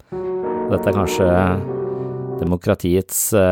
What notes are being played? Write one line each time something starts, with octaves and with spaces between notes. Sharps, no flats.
F#3
A#3 D#4 A4
F#3
A#3 D#4 A4
C3
G3 C4 F#4
C3
G3 C4 F#4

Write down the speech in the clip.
Dette er kanskje demokratiets